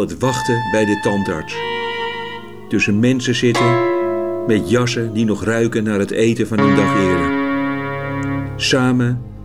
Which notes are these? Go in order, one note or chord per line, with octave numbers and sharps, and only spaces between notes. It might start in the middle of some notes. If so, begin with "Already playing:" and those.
A5
A#4 B5
E4 F4 C#5 E5
C#3 C#6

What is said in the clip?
het wachten bij de tandarts. Tussen mensen zitten met jassen die nog ruiken naar het eten van een dag eerder. Samen